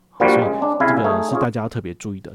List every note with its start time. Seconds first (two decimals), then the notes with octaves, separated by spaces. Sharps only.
0.20 G2 A#2 F3 G3 A#3 F#4
0.42 C#3 G#3
0.62 D4
0.80 C2 C#3 E4 F5 G#5
1.04 A3 D#4 G#4
1.31 C#4 F4 G#4